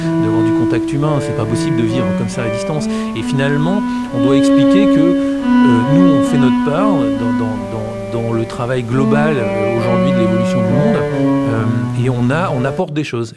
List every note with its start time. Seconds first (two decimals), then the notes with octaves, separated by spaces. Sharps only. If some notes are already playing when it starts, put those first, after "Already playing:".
Already playing: E3
1.01 D3
1.45 E3
1.89 F#3
2.33 G3
2.76 A3
3.20 B3
4.09 C#4
5.40 B3
5.84 C#4
6.28 B3
6.73 C#4
7.16 B3
7.60 G3
8.93 A3
9.35 G3
9.80 F#3
10.68 D3
11.12 C#3
11.56 B2
11.99 B2
12.44 D3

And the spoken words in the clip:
d'avoir du contact humain. C'est pas possible de vivre comme ça à distance. Et finalement, on doit expliquer que euh, nous, on fait notre part dans, le travail global euh, aujourd'hui de l'évolution du monde, euh, et on apporte des choses.